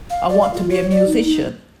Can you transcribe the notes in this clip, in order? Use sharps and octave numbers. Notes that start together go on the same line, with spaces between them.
F5
D5
F5
F4
C#5
D5
D#4
D#4